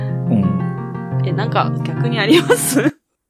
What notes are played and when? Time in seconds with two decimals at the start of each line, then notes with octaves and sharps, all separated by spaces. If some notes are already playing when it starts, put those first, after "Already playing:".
Already playing: C3 G#3 D#5
0.09 F3
0.26 F3
0.42 F3 C#5
0.59 F3 G4
0.77 A#3
0.94 A#3 G4
1.11 C3
1.29 D#3
1.46 A#3
1.63 A#3
1.80 A#3
1.89 G4
1.96 C#3 F4
2.13 G3
2.31 C#3
2.47 C#4 G4
2.64 G3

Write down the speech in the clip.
うん。え、なんか逆にあります？